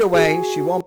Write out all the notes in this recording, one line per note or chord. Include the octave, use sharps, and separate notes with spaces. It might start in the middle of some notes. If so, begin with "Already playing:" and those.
F#4 G#4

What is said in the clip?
away, she won't